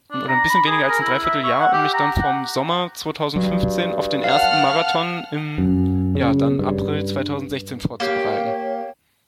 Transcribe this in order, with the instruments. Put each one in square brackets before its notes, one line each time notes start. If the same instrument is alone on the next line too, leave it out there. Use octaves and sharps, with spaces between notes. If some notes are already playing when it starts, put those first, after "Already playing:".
[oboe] D4
A#5
B5
G#4
A#4
E4
E5
C#6
F#5
G4
A#5
F#5
[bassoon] G2 [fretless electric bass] F#3
[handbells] F5 [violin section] F#5 A5 F6
[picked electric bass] F#2
C#3
G2
[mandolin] A#3 G4 [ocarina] C#5